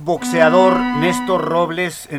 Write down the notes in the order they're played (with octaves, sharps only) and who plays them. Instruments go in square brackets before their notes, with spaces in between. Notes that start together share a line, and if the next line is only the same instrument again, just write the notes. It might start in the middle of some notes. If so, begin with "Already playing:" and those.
[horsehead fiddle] B3 B5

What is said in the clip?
boxeador Néstor Robles, eh,